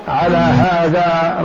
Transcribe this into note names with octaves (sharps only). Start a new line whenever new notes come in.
A#1 A#2 B3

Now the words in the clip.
على هذا